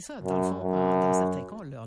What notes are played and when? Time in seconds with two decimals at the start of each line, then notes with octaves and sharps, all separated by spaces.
0.23 F#2
0.59 F#2